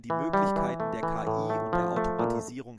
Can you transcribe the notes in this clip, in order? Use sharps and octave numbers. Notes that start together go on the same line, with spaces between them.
E3
G3
E3
A3
E3
A2
A3
F3
A3
A#2